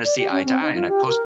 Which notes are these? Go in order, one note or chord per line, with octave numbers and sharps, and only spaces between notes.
D5
G4
C#4
C4
D#4
F4
G4
A#4